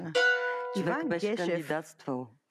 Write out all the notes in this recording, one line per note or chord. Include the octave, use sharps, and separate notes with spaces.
B4 F5 F#5 B5